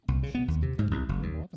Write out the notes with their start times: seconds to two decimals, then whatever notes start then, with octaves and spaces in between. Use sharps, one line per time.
0.08 C2
0.23 C#3
0.35 B3
0.48 D#2
0.62 C3
0.79 G#2
0.91 C2
1.09 F#1
1.23 D#2